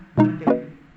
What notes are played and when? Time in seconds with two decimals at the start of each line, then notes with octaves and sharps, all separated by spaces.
0.18 B2 G#3 D#4
0.47 A#3 C#4 F#4 B4 D#5